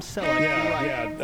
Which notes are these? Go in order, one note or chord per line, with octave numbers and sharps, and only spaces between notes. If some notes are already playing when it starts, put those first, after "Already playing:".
D#4